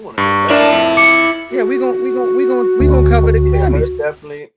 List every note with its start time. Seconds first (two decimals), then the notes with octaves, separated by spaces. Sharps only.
0.18 G2 C#6
0.50 D4 E4 A#4 D5 A5
0.73 F2
0.97 D6 C#7
1.50 F#4
2.80 D2